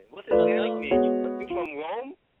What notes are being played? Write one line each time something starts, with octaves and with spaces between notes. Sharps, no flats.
A3 F4 B4 D5
G#3 B3 F#4 C#5
F4